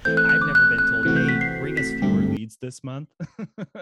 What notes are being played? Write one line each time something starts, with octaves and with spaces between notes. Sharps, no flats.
E3 A3 C4 G6
F#6
F#6
D6
F#6
F#6
C3 E3 A3 C4 F#4 F#6
G6
B6
C7
B6
G2 D3 A3 C4 G4